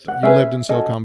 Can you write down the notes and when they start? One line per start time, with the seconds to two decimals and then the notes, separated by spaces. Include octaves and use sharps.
0.08 F#5
0.23 C#4 G#4 B4 E5
0.69 C#4 F#4 A4 D#5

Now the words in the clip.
so- you lived in Silicon